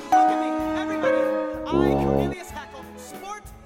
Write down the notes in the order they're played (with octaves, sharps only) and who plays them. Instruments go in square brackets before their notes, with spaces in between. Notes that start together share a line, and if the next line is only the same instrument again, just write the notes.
[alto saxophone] D#4 [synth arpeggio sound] F#5
[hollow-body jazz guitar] C5 C#5
[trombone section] C#2